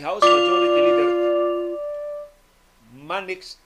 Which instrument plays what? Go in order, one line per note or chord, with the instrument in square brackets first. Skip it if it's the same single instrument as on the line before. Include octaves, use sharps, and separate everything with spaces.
[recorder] F4 [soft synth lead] D5 [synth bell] D6 F7